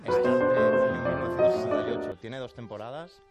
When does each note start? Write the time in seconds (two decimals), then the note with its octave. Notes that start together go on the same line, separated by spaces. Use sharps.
0.08 F#3 B4
0.24 B2 C5
0.41 D4 C5
0.57 A3 C5
0.73 C3 C5
0.89 F2
1.05 F2 D5
1.22 F3
1.39 F#3 D#5
1.54 A2
1.71 D4 D5
1.87 A#3